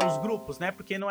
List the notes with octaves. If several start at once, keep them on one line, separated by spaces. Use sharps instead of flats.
C3